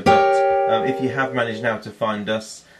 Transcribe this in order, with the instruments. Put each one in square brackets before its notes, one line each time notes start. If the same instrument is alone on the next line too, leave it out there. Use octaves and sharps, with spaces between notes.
[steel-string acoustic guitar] G4 A#4 C#5 G5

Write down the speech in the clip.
But um, if you have managed now to find us